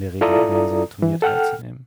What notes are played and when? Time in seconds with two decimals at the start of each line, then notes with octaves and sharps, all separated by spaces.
0.21 E4 F4 A4 D5 A#5 D#6
1.02 E3
1.22 A4 F#5 G5 F6